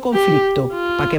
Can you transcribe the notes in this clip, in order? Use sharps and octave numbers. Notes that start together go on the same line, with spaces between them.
G4
F4